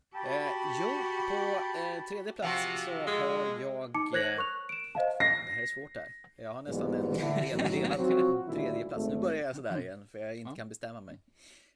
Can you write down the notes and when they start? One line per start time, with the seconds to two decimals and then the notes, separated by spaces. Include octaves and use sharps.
0.15 F#4 G4 G5 A5 B5
2.42 C3 F3 F#4
3.07 G#3
3.95 D#4 A5 D6 C#7
4.13 C5 C#5 F#6 G#6 A#6 F#7
4.37 A#4 C#6 F#6 F7
4.69 D7 E7
4.95 C5 D#5 F5 A5
5.20 A#6 C7
6.67 B1 G#2 E3 G3 A#3 B3
7.19 D3 E4
7.51 A1 D#3 F#3
7.96 F3 F#3 C4 F4 F#4
8.47 D2 A#2 D#3 G3 E4
8.94 G#1 A3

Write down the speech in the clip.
Eh, jo, på eh, tredje plats så har jag eh, Fan, det här är svårt där. Jag har nästan en, en del, delad tre, tredje plats. Nu börjar jag sådär igen för jag inte kan bestämma mig.